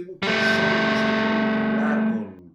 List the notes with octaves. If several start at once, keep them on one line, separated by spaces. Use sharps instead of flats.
G3 A3